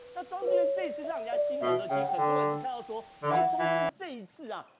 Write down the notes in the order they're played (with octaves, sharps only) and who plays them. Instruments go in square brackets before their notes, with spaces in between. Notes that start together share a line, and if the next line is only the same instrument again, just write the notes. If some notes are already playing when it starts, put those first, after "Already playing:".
Already playing: [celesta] B4
B4
C#5
D5
E5
D5
[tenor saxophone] B2 [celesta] E5
[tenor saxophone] C#3 [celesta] G5
[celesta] F#5
G5
[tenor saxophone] D3 [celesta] G5
[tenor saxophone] D3
[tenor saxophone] E3 [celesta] F#5
[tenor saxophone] E3